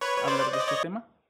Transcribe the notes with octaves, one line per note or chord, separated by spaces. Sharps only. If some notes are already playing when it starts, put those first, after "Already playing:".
B4 C#5
C#5
C5 D5
D#5
D5
C#5 D#5